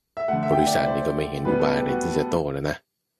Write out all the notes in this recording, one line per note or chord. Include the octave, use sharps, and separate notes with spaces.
E5
D3 A3 F#5
E5
G5
F#5
D5
E5
D5
C5
C5
A2 G3 B3 B4
A4
G4
F#4